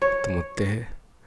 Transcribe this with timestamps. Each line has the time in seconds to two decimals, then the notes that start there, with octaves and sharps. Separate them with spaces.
0.02 C#5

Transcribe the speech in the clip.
と思って。